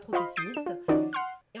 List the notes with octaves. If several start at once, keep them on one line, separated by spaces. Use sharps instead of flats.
F4 C5 D#5 F5 B5 C6
D#6 G6 A6 C7 D7
D4 E7
F4
D#3 F3 C#4 D#4 F#4 D5
F#5 C6 F6